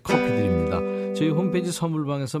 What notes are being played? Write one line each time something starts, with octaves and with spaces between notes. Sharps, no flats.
G3 B3 F#5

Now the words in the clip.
커피 드립니다. 저희 홈페이지 선물방에서